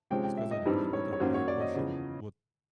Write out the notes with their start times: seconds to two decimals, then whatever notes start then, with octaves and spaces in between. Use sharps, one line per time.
0.10 C3 F3 G#3 C#4 G5
0.24 G5
0.37 E5
0.51 D#5
0.66 G2 E3 G3 C4 D#4
0.93 C#5
1.13 C#5
1.20 F#2 D#3 F#3 A#3 C#4 C5
1.34 C#5
1.48 D5
1.61 D#5
1.75 E2 C#3 F3